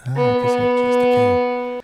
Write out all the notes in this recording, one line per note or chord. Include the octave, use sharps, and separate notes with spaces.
B3
B3